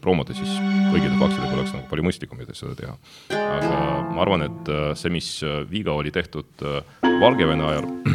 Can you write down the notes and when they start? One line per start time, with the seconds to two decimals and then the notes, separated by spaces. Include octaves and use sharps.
0.25 G3 F#5 C#6
3.30 G#3 D5 G5
3.61 E3 F3 A3
7.03 C4 F4 A4 A#5 G#6 F#7